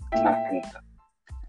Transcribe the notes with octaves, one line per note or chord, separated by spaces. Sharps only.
A#2 A3 E4 E5 G5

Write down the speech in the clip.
na conta.